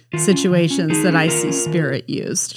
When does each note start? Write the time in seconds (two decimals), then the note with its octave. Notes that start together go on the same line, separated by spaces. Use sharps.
0.13 D#3 F4
0.32 C#4
0.51 D#3
0.70 C#4
0.90 D#3 D#4 G#4
1.09 C#4
1.27 D#3 F4 A#4
1.47 C#4
1.66 D#3